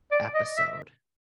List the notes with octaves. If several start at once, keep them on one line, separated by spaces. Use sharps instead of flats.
D5
D#5
E5